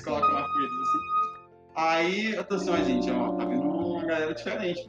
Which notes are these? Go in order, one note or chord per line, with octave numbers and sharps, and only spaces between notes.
D#6
F#3 C#4 D4 F4 F#4